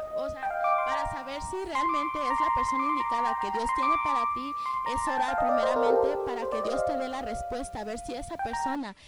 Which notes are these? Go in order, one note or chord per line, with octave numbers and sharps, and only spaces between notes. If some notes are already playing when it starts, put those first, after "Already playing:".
Already playing: D#5
G5
F5
D6
C6
A#5
C6
D6
C6
C6
A#5
C6
A#5
C6
C6
D6
C6
A#5
A#5
G5
A#5
A#5
C6
D6
C6
A#5
A5
G5
F5
D#5
D5
C5
A#4
A4
G4
C5
D5
D#5
F5
G5
A#5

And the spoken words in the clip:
para saber si realmente es la persona indicada que Dios tiene para ti, es orar primeramente para que Dios te dé la respuesta, a ver si esa persona